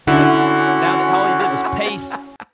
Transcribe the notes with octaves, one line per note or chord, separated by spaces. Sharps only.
D3 C#4 E4 F#4